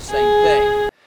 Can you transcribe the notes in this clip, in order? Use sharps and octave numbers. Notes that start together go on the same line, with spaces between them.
G#4